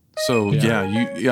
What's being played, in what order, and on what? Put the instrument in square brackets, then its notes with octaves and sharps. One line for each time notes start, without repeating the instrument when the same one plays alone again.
[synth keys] D#5
D#7
D3
A#4
G#5
C#5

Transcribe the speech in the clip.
So yeah. yeah, you.